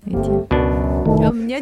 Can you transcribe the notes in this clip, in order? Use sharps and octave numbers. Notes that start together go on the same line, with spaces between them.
G1 A3 A#3 C4 G4
C#2 F#2 B2 F#3 D4
F1 D2 D#3 E3 A3